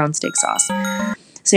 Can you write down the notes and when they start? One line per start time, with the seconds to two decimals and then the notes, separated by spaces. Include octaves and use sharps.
0.24 F6
0.38 G#5
0.56 F#7
0.70 G3
0.85 F6
0.99 A3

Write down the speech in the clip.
own steak sauce. So